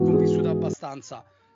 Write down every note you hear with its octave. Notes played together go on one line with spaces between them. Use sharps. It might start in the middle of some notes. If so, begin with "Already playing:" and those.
Already playing: G#2 E3 B3 F#4
G#4